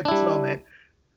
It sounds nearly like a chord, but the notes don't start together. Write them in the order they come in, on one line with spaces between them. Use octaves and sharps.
D4 E4 G3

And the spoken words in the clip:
at this moment.